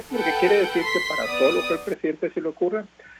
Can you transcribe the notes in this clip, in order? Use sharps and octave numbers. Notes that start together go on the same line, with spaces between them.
A4 B4 F#5 G5
C6 B6
B3 D5 D#6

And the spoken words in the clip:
Porque quiere decir que para todo lo que el presidente se le ocurra,